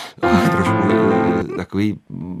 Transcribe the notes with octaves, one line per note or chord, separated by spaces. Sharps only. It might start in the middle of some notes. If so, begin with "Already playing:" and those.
C4 F4
F3
A2
A3
C4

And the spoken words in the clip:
a trošku e, takový